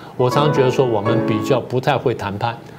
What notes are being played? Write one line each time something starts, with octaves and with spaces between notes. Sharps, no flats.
B5
A2 E3 B3 C#5 C#6
B4 B5
A4 A5
C#3 E3 A3 C#5 C#6